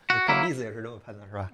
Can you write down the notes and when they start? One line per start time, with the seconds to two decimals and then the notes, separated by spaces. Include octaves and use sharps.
0.10 F#4
0.28 F#3 A#3 E4